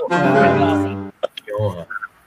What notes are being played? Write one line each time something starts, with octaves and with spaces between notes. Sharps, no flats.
F3
G2
G#3
G2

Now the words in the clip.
Ah. Que honra.